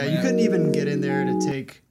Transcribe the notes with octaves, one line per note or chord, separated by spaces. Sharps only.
F#3 D#5
A#3 D#4 F#4 A#4
F#3 G#4
A#3 D#4 F#4
F#3
D#4 F#4
F#3 G#5
D#4 F#4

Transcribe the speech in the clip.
I mean, you it- couldn't even get in there to take